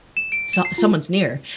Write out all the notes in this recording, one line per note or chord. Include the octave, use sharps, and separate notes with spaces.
E7
D7
E7
C7
F4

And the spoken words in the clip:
so, someone's near.